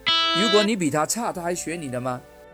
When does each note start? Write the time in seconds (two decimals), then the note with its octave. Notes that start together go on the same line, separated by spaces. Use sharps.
0.08 E4